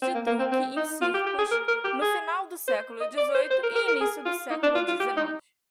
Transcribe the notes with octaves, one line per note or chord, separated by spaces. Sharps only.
C4
A#3
A#3
C4
C4
D#4
F4
G4
G4
G#4
A#4
A#4
G4
G#4
C5
D#5
D5
C5
C5
A#4
A#4
A#4
G#4
F4
D#4
D4
F4
F4
G4
D#4